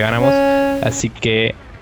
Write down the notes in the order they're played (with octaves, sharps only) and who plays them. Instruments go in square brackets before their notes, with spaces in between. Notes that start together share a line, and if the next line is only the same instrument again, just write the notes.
[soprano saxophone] C#4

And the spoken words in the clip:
ganamos. Así que